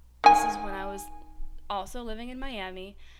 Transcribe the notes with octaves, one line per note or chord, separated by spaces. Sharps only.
D#3 G#5